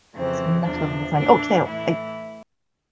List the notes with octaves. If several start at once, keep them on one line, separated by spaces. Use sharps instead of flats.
F2 C#3 E3 C4
E2 C3 F3 D4
A2 E3 D4
A2 E3 E4